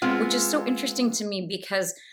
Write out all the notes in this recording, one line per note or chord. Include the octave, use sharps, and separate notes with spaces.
G#3 B3 C4 F4